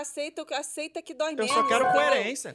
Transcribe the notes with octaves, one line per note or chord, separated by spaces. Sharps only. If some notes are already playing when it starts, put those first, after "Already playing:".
C#6
C5
F#5
C6